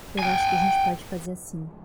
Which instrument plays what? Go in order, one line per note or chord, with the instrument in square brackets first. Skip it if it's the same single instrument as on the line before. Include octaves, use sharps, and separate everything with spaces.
[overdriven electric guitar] G5 G#5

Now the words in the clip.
Eu acho que a gente pode fazer assim.